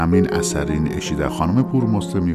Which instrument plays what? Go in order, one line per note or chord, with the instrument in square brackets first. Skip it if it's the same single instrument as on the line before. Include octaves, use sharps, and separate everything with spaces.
[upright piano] F#4 [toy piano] G#4
[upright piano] F3
D#4
G#3
F#4
F3
D#4
G#3
F3
F3
C#4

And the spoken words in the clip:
همین اثرین اشیده خانم پور مسلمی